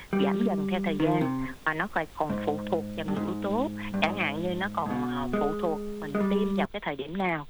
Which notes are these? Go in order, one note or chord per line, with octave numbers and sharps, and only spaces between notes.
G3
D#3
C3
G#2
G2
G#2
G2
G#2
G#2
B2
G#3
G#3
G3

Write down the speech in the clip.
giảm dần theo thời gian và nó còn còn phụ thuộc vào nhiều yếu tố. Chẳng hạn như nó còn uh, phụ thuộc mình tiêm vào cái thời điểm nào